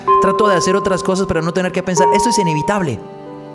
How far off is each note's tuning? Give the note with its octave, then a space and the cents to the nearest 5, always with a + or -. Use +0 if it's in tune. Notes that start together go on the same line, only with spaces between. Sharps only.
G4 -5 C6 -5
G#4 +0 A#5 +5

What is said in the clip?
trato de hacer otras cosas para no tener que pensar, esto es inevitable,